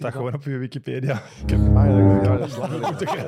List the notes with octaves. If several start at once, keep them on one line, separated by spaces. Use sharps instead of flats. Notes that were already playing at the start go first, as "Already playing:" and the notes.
C#2 G#2
G#1 G2 G3